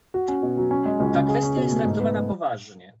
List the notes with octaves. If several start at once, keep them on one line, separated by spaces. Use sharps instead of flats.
F#4
C#4
B2
F#3
C#4
G#3
C#2
C#3
G#4
C#4
B2
A3
G#2
B3